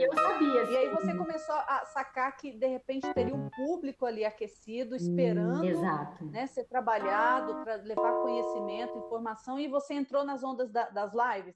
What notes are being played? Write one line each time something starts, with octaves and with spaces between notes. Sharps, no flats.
D#5 D#6 E6
D4 F#4 F#5 B5
F#2 A#3 F#4 A4
C#3 G#3
A5
F3
C4 D#4
F4 A4 D#5 F#5 B5 C6